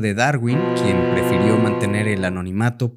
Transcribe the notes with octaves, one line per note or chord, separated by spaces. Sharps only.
B2 F3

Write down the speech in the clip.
de Darwin, quien prefirió mantener el anonimato